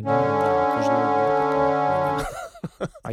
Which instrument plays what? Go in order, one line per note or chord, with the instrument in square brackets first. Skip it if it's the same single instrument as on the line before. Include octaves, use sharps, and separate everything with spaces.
[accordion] D3 C#4